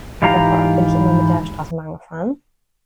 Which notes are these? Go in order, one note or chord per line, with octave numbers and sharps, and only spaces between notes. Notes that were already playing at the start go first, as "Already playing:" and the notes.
G#2 E3 F4 G4 F5 A#5